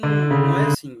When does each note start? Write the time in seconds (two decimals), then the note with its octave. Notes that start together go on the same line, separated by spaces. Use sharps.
0.03 D3
0.31 C#3
0.60 D3